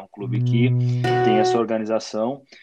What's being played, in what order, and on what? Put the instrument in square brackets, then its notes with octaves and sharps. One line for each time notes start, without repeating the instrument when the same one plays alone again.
[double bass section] B2
[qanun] F#4 F#5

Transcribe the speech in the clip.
Um clube que tem essa organização,